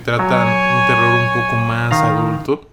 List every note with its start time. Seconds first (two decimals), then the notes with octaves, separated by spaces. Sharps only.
0.19 F#3 C#5 G#5
1.91 D#3 F5 A#5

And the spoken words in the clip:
tratan un terror un poco más adulto,